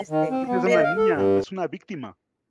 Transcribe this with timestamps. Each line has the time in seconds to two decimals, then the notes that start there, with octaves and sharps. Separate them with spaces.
0.09 D#3
0.30 C4
0.47 B3
0.70 D#5
0.83 F5
0.97 A4
1.14 G2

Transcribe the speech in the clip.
este, es una niña, es una víctima.